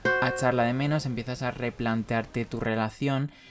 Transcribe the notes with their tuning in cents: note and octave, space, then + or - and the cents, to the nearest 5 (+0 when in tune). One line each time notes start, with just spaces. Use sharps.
F#4 +0 C5 +0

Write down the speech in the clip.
a echarla de menos, empiezas a replantearte tu relación